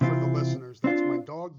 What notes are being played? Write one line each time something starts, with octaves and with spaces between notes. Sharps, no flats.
C3 E3 C4 F4
C4 D4 F4